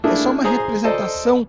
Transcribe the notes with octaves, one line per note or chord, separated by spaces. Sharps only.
A3 A#3 D4 E4 G#4
G#4 C5 A#5
A4 C5 D5 D#5 A5